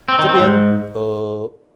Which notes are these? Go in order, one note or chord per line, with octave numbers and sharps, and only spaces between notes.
C4
D#3
C4
G#2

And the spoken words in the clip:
这边呃，